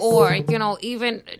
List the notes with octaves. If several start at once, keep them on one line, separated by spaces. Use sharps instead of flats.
D3 E3 A#4
D#3
D#3
D3
D#3